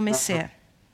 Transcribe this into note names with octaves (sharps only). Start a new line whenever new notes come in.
C3
B2